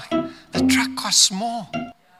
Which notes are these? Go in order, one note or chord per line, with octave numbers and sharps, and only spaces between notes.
E4
F2
F5